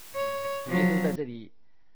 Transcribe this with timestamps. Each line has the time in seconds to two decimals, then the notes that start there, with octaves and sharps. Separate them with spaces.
0.15 C#5
0.67 F3 F#3